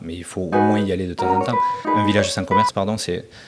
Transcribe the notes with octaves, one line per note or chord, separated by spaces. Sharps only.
D#4 F#4 B4 G#5
C#4 F#4 A#4 A#5
A#5
C#5
B4
D#4 G#4 B4
C#5
B4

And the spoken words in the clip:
mais il faut au moins y aller de temps en temps. Un village sans commerce, pardon, c'est